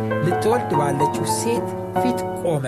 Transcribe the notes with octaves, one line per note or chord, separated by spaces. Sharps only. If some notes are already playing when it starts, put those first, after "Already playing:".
Already playing: A2
C5
A3 F#5
G#5
F3 A#5
A#5
A2
A5
F#3
F#3 F#5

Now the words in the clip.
ልትወልድ ባለችው ሴት ፊት ቆመ።